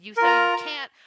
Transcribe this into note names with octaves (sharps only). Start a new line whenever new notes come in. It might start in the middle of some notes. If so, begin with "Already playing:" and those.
F4 A#4 A#5